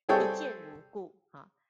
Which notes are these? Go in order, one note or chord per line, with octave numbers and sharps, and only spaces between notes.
G3 C4 G#4 A4 C#5 G5